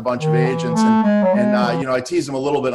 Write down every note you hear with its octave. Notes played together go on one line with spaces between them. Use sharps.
D#3
E3
A3
G#3
F#3
G#3
E3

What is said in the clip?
a bunch of agents, and and uh, you know, I tease them a little bit.